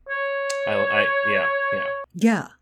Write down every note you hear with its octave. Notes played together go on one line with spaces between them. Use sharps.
C#5